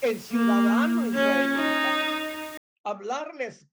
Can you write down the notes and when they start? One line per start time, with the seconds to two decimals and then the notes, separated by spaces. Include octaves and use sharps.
0.32 A#3
1.14 C#4
1.55 D#4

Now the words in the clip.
el ciudadano israelita, hablarles